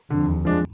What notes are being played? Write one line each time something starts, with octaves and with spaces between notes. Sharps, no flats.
F2 D3
F3 G#3 D4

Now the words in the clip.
Oh,